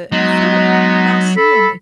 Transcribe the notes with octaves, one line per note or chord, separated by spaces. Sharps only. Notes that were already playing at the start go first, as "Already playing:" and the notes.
F#3 G#3 B3 D#4
A4 B5